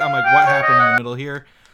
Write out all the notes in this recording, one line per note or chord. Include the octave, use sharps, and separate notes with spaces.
F5
G5
C#5
D#5
F#5